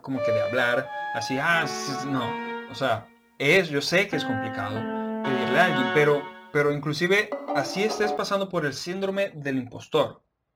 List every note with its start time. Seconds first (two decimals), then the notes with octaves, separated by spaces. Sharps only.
0.14 D5
0.86 G#5
1.51 A3 F#4
2.17 A#3 A#4
4.13 C4
4.76 A3
5.24 F#3
7.32 C#4
7.48 D4 G5 A#5
7.60 E4
7.76 F#4
7.89 C#3 D#4 G#5
8.03 D3 G#3 F#5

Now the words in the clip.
como que de hablar así, ah, no. O sea, es, yo sé que es complicado pedirle a alguien, pero, pero inclusive así estés pasando por el síndrome del impostor.